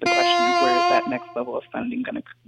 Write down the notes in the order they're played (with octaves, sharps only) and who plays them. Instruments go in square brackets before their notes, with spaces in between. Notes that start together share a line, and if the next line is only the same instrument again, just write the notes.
[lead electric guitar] F4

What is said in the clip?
The question is, where is that next level of funding going to